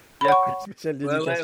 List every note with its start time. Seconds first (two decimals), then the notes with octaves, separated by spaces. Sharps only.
0.21 B5
0.25 C#5
0.28 F#5
0.32 C#6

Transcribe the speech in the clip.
Il y a spécial dédicace.